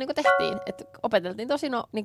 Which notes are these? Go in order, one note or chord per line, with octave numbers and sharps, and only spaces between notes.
C#5 F#5 C#6 F6 F#6